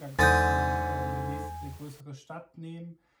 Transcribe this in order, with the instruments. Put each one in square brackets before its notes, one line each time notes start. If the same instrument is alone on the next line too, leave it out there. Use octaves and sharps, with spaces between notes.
[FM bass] E2 [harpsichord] G#2 D3 D#6 [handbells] G#5 [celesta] G6 A6